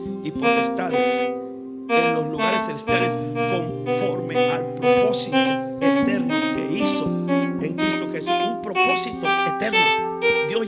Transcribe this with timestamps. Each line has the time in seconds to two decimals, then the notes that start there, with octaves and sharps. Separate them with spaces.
0.43 A#3
0.91 B3
1.90 A#3
2.39 A3
2.87 A#3
3.36 A#3
3.86 B3
4.35 B3
4.83 B3
5.33 C4
5.82 C#4
6.30 D#4
6.79 D4
7.28 C#4
7.78 D#4
8.27 F4
8.76 F#4
9.25 G4
9.73 A4
10.22 A#4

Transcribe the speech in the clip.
y potestades en los lugares celestiales conforme al propósito eterno que hizo en Cristo Jesús. Un propósito eterno. Dios